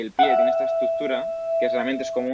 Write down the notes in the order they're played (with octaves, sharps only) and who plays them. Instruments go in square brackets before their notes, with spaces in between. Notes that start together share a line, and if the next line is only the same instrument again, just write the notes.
[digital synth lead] F#5
E5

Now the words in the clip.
el pie tiene esta estructura, que realmente es como